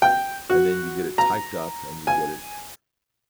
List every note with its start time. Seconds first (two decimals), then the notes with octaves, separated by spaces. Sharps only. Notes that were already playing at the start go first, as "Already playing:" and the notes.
0.02 G5
0.50 F#4
1.18 A#5
2.07 G#5